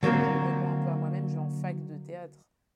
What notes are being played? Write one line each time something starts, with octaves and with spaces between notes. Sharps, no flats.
D3 F#3 A#3 C4 A#4